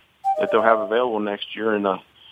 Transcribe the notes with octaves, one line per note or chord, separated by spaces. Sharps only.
G5
D#5
D5
E5